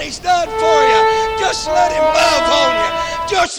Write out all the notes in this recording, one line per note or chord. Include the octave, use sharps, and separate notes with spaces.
A4
D#4
D#4
E4